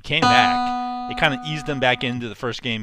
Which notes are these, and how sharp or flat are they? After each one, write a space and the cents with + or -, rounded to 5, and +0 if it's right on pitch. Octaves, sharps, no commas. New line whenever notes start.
B3 +0